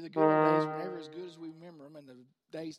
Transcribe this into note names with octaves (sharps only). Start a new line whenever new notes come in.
D#3